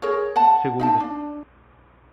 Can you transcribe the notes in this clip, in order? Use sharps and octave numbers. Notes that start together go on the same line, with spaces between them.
G#4 A#4 C#5
F#5 A5
D#4 F5 A5
D4